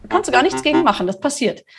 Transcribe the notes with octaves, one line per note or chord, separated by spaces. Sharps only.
A2
B2
C3
C3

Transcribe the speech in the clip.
Da kannst du gar nichts gegen machen, das passiert.